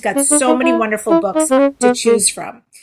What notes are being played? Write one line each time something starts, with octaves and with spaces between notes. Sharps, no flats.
C#4
D4
D#4
E4
E4
D#4
C4
C#4
B3
A#3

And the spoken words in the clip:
got so many wonderful books to choose from.